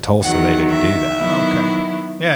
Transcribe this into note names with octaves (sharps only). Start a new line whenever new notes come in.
E2 D#3 F#3 F#5
E5
D#3 F#3 B3 E4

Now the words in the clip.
Tulsa. They didn't do that. okay, Yeah,